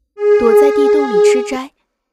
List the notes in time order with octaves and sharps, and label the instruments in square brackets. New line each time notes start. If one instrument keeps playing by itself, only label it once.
[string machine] G#4